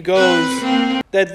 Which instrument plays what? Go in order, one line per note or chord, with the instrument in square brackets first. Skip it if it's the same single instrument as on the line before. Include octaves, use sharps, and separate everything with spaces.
[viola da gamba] C4 B4
A#3 C4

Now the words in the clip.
goes that